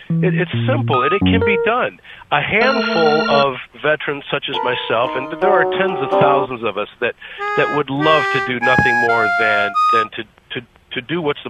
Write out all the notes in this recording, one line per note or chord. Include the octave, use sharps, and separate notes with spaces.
E3
A#2
D#6
F#2
A#4
A3 A#4 F6
A#4 B4 A5
D#4 C6
F#3
G4
G3 C4 D4 D#6
G#4
G4
G#5
F5
D#6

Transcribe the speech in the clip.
it, it's simple, and it can be done. A handful of veterans, such as myself, and there are tens of thousands of us that that would love to do nothing more than than to to to do what's the